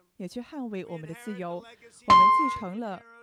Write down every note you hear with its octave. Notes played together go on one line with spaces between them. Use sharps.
C6